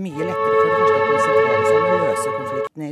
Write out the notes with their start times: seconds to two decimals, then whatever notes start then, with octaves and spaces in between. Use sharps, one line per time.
0.15 A4 C#5